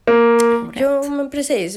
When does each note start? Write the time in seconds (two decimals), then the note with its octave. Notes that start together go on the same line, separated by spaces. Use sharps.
0.07 A#3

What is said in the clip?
Jo, men precis.